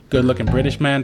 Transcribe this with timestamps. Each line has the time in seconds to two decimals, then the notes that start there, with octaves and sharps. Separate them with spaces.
0.14 F#2
0.47 G#1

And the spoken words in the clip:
good looking British man